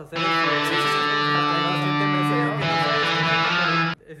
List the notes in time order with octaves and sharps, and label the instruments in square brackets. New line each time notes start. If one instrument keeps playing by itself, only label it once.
[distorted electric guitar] E3
D3
D3
E3
D3
E3
E3
F3
E3